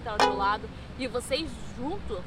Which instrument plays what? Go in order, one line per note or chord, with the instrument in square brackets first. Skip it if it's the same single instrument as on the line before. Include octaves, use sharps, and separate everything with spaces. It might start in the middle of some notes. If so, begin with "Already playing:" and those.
[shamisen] C4 G#4 B4